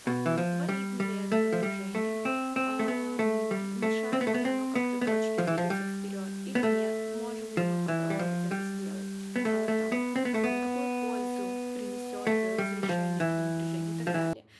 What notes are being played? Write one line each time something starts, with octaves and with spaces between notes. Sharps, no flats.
B2
E3
F3
G3
G3
A3
F3
G3
A3
C4
C4
A3
B3
A3
G3
A3
C4
B3
A3
B3
C4
B3
B3
A3
F3
E3
F3
G3
B3
A3
F3
E3
G3
F3
G3
B3
A3
A3
B3
C4
B3
A3
B3
A3
G3
G3
F3
E3
F3
E3